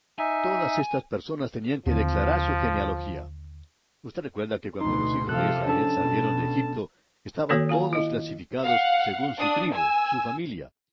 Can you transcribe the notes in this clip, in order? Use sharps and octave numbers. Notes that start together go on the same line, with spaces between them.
D#4 E5 G#5
D#2 D3 F3 C4
D2 B2 D#4 C6
C3 F3 A4 F5 F#6
C#4 D4 A4 A5
B2
D#3 A#3 F#4 A4 B4 C#5
F4 F5 G#5
E4 D#5
F5 F#5
D4 D#6
G#5 E6